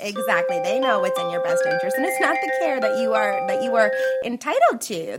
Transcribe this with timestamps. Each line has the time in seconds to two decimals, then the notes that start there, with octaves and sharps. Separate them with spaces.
0.16 C5 D6
0.32 C5
0.49 G5
0.66 C5
0.83 C5 C6
0.99 C5
1.16 G5 D6
1.33 C5
1.49 C5 F6
1.61 G#6
1.66 G5 G6
1.83 C5
1.94 G5 A#6
2.08 C7
2.16 G5 A#6
2.33 G5 C7
2.48 C5 A#6
2.65 G5
2.82 C5 F6
2.99 C5
3.15 G5 D#6
3.33 G5
3.48 C5
3.66 C5
3.82 C5 A#6
3.93 G#6
3.99 C5 G6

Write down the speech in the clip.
Exactly. They know what's in your best interest. And it's not the care that you are that you are entitled to.